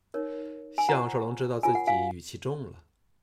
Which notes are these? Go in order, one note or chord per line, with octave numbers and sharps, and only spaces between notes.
D#4 A#4 C#5
G#5
F4 C5 F#5 A#5
F4 A#4 C#5 G#5
F#5
F5 G#5